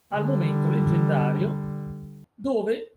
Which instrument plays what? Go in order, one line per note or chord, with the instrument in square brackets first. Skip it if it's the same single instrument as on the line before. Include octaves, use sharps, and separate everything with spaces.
[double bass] D3 G3